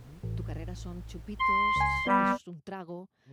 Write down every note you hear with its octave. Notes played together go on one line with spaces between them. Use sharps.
A1
C6
C#2 G#5
G3 B3 B5